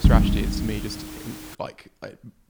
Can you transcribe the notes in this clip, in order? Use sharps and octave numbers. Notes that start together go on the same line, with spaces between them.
C#3
D#3